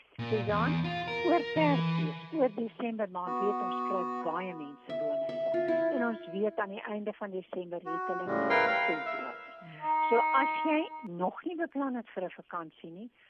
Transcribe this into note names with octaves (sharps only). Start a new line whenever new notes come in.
A#2
E2
F4
A#4
E3
B3 F#4
E5
E5
F4
E4
F#4
A2 C#3 G3 G#3
E4 A#4 B4 F5 G5 C6
F5
E5
D#4